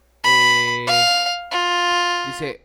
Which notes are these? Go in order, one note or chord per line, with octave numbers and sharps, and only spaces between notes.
B5
F5
F4